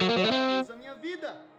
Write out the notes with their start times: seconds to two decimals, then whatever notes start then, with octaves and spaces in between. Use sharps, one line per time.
0.01 F#3
0.09 A#3
0.16 F#3
0.24 A3
0.32 C4